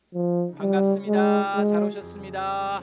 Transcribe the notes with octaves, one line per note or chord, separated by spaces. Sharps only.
F3
G3
G#3
G#3